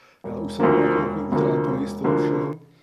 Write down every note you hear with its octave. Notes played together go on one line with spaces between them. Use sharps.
E1
D2 D3 F3 A#3
E1
D2 D3 F3 A#3
E1
D2 D3 F3 A#3